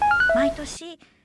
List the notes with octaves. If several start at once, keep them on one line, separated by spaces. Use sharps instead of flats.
G#5
F6
F#6
E5